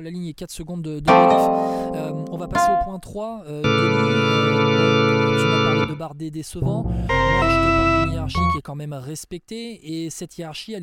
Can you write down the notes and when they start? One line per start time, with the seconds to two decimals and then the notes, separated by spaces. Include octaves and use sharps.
1.07 F3 G3 A3 C4 C5 D5
1.30 D#5
2.55 F4
3.64 A2 C#3 A4 B4 D6 F6
6.62 C3 E3
6.84 B1 A2 F3
7.09 F#1 C3 A#4 C5
7.42 E4 E5
8.35 E2 F3 C#6